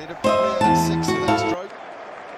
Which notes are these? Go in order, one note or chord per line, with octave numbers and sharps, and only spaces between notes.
C5 D#5 E5
E2 A5
F#4
E4 A4 F5